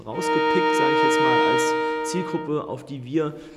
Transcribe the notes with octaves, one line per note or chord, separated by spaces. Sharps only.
D#4 A#4